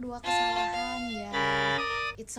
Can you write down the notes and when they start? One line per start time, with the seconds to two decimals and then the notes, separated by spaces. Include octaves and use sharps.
0.24 F4 A5
0.73 F5
1.33 C#3 A#4 B5 A6
1.78 D5 D#6